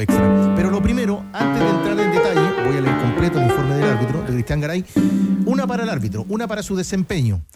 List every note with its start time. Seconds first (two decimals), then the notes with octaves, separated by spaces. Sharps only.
0.09 G2 A4
1.40 C#3
1.60 E3
1.98 G#4
2.16 A#4
2.36 G4
2.58 F#4
2.86 D2
3.16 F3
3.36 F4
3.49 G4
3.82 G#3
4.96 F#3 G3 C4 D4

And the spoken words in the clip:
extra. Pero lo primero, antes de entrar en detalle, voy a leer completo el informe del árbitro, de Cristian Garay. Una para el árbitro, una para su desempeño.